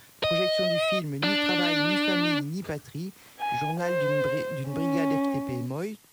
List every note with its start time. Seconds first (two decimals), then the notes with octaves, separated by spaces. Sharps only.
0.24 D#5
1.24 D4
3.39 G#5
3.81 C5
4.69 C#4